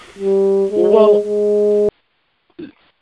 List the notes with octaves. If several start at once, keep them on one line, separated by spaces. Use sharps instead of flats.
G3
G#3
G#3